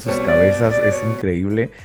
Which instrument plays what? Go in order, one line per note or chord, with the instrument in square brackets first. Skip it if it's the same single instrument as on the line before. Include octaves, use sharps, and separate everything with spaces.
[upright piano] B2 G3 C4 [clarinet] C#5
[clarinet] D5
D5
D5
C#5